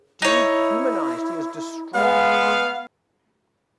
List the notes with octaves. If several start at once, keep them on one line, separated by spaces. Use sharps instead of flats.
D#4 E4 C#5
G#3 B3 F5